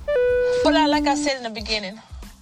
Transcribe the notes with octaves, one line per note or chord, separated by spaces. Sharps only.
D5
B4
D4